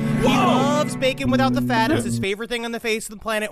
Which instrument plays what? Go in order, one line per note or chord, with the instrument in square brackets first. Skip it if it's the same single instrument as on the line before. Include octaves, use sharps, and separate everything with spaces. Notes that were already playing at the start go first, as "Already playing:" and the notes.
Already playing: [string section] B2 F#3 A3 [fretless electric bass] D3
[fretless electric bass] B2
A#2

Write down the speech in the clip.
he loves bacon without the fat. It's his favorite thing on the face of the planet.